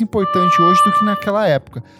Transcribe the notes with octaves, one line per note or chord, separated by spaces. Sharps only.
D5